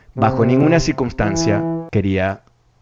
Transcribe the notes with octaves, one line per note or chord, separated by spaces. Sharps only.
C3
E3